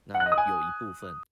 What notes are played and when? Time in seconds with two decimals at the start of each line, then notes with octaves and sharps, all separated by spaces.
0.14 F#5
0.20 F#6
0.26 D#5
0.32 D#6
0.38 G#5